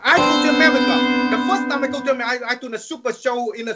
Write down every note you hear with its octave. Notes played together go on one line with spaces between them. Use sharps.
B3 C4 D4 B4 C5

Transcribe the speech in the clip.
I go to America. The first time I go to America, I, I do a super show in a